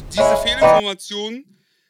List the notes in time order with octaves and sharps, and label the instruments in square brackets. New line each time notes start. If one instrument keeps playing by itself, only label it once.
[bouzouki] G#3 C#4 E4
E3 G3 B3 D#4